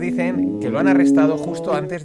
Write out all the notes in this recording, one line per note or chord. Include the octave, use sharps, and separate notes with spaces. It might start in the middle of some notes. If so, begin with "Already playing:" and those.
Already playing: E2
F#2
G#2
G#2
A2
C#3
D3
E3
F#3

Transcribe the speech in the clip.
dicen que lo han arrestado justo antes